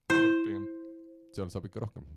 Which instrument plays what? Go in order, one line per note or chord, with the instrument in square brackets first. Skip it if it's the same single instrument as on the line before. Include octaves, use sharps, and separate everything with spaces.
[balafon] E4 [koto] C5